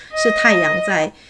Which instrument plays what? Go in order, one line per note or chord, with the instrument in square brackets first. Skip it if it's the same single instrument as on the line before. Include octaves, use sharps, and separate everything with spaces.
[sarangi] D#5